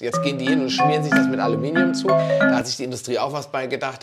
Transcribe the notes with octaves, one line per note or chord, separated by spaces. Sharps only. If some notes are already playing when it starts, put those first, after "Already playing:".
E3
C4
D#3 F#5
G#3 C4
D#3
G#3 C4
D#3 E5
D#5
C#5
G#3 C4 D#5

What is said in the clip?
Jetzt gehen die hin und schmieren sich das mit Aluminium zu. Da hat sich die Industrie auch was bei gedacht.